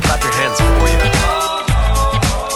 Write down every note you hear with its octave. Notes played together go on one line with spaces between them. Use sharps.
A3
D5
E4
B4
G4
G4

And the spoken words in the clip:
clap your hands for you.